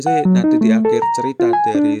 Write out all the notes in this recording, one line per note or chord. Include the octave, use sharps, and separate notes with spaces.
F#5
F#3
D#4
A3
A4
A#5
F4
G#5
D4